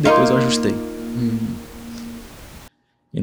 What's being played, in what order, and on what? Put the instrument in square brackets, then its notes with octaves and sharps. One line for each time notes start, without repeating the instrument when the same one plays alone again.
[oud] A#3 D#4 F4